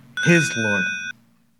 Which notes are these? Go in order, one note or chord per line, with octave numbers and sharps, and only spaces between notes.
F#6
G6
D#7
F#6